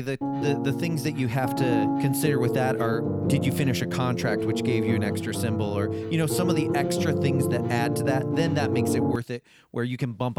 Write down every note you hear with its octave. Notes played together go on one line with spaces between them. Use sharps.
C#3 C#4
A#2 A#3
C#3 C#4
E3 E4
C#3 C#4
A2 A3
A#2 A#3
A2 A3
A#2 A#3
D3 D4
G2 G3
F2 F3
A#3
A2 A3
A#2 A#3
A2 A3
G2 G3
E3
G2 G3
E3
E3
A2 A3
A#2 A#3
E3 E4
F3 F4
F3 F4
G2 G3
D3
E3
D3
A#2 A#3
A#2 A#3
D3 D4
D3 D4
D3 D4
D3 D4
C#3 C#4
G2 G3
A2 A3
A#2 A#3
D3 D4
C#3 C#4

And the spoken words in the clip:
The, the the things that you have to consider with that are did you finish a contract which gave you an extra symbol or you know some of the extra things that add to that then that makes it worth it where you can bump